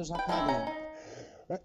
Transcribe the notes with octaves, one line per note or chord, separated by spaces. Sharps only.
B4 G5
G#3 A3 C4 E4
C#4 A#5
D#4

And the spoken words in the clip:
o jacaré. É,